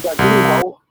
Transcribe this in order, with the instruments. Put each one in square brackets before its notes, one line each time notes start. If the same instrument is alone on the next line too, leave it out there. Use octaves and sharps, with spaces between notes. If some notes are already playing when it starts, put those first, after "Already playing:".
[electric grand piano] C2